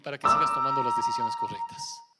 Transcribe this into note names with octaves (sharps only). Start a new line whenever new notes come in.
A#5 D6 E6